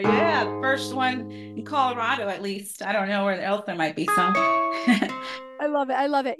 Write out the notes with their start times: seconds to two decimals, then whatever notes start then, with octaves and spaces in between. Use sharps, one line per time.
0.04 G#2 G#3 G#4 A4
4.08 G#4 D#6 G#6
4.35 E4 C#5 C#7
5.09 C4